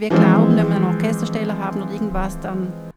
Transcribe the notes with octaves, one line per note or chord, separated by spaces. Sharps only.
E3 F3 G#3 C4 F4